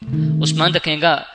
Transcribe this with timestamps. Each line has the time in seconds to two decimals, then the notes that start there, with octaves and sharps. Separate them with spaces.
0.02 A3
0.07 C3
0.13 D#3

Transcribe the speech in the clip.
ဥစမန်တခင်က